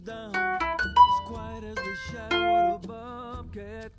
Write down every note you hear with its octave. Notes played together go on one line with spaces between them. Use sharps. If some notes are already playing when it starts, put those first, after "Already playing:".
F#4
E4
F#6
B5
C5
F4